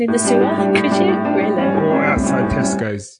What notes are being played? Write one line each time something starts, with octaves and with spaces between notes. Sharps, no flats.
A2
G3 D4 G4
A2
G3 D4 G4
A2
G3 D4 G4
A2
G3 D4 G4
A2
G3 C#4
A2
G3 C#4
A2
G3 C#4
A2
G3 C#4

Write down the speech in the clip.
in the sewer, could you? Really? Or outside Tesco's.